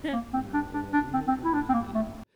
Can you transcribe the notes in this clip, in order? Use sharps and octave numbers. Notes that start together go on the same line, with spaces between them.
A#3
C4
D4
D4
D4
C4
C4
E4
D4
C4
A#3
A3